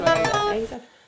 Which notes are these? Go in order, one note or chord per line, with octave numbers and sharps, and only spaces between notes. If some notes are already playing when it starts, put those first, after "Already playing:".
E4
A3
A4
G#4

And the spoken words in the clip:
man kan säga. Exakt.